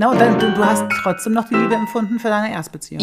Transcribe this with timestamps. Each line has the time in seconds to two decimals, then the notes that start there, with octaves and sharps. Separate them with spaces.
0.12 C3 F#3 A3 A#3 D4 F4
0.38 D1 F#4 G4 G5 G6 F#7
0.62 G#2 G#3 C#5 A#5 F#6
0.90 E6 F6 C#7 D#7
1.53 E3 C4 G4 E6 B6 E7
1.71 A#5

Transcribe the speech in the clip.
Ne? Und dann, du hast trotzdem noch die Liebe empfunden für deine Erstbeziehung.